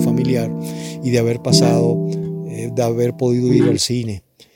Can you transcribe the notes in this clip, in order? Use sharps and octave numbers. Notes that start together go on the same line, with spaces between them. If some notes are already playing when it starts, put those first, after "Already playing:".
Already playing: E3 A#3 D4 F4
E3 G3 D4
D3 G3 D4 F4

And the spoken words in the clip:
familiar y de haber pasado, eh, de haber podido ir al cine